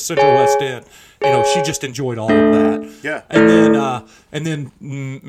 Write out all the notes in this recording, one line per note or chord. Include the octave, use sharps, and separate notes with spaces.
G#4 C#5 G#5
G#4 C#5 G#5
A3 D4 A4 E5
A3 E4 A4 D5